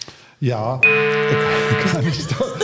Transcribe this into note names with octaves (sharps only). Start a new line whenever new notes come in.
D3 G#3 A4 D#7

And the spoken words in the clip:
Ja, äh, kann ich.